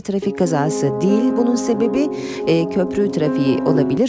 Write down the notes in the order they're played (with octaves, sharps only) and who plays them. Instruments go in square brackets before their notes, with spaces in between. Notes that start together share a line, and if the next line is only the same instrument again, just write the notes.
[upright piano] C#3 [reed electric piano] G#4
[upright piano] C4
G#3
G#3
C4
G#3
G#3
C#3
[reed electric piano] G#4
[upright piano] G#3 [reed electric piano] F#4
[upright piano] C#3
G#3
F#2
C4
C#3
C4
C#3
[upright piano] C3 [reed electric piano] G#4
[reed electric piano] F#4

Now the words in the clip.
trafik kazası değil. Bunun sebebi e, köprü trafiği olabilir.